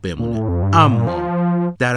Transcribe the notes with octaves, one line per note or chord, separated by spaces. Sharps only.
A#2
A2
F2
G2
A2
A#2
F3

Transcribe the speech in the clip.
بمونه. اما در